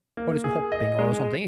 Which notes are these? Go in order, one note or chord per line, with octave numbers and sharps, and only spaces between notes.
A#3
G#4
D#5
G#3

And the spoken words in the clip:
og liksom hopping og sånne ting.